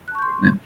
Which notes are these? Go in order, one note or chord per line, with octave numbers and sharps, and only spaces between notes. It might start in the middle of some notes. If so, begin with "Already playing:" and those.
A5 C6 C#6 F#6 G6